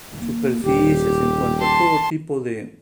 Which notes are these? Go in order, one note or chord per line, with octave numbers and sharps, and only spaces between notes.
A#3
D#1 G4
A5 C6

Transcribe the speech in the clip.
superficies, en cuanto a todo tipo de,